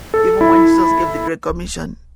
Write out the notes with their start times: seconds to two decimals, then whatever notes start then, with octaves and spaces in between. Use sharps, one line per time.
0.14 A4
0.41 E4